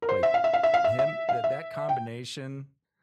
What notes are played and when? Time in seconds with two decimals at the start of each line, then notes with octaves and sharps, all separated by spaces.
0.02 A#4
0.09 C5
0.23 E5
0.34 F5
0.44 E5
0.54 F5
0.63 E5
0.74 F5
0.84 E5
0.99 E5
1.29 F5
1.44 E5
1.89 G5